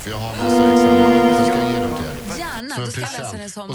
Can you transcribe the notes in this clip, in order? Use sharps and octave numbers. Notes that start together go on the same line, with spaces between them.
A#3 B3 F4 A#4